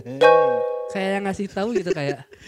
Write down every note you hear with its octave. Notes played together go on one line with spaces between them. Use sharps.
B4 C5 D#5 G#5 C#6 G6